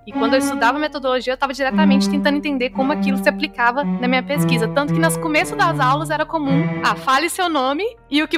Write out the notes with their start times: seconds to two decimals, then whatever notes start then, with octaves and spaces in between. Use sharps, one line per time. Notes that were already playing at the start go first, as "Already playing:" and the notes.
0.11 C#4
1.69 G3
2.75 G3
3.81 F#3
4.34 E3
4.87 E3
5.40 D3
6.45 E3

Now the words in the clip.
E quando eu estudava metodologia, eu estava diretamente tentando entender como aquilo se aplicava na minha pesquisa. Tanto que no começo das aulas era comum, ah, fale seu nome e o que